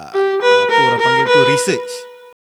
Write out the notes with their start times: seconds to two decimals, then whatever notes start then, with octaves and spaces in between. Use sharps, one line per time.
0.14 G4
0.42 B4
0.71 A#4
1.00 A#4
1.28 B4